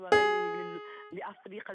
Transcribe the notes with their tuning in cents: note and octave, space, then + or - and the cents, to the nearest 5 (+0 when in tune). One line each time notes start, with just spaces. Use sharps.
G#4 +10